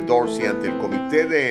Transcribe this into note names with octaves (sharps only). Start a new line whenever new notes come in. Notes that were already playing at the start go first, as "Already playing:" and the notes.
Already playing: E3
A3
B3
C4
C4